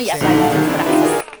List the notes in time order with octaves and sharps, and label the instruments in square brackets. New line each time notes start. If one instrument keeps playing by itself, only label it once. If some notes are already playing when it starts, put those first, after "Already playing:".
[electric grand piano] A#1 D3 D#4 F#4
A4 D5 F5 F#5 A5
C3 D#3 G#4
C4 D4 E4
D4 D#4 F4 G4 B4 E5
F#4 G#4 A#4 D5 G#5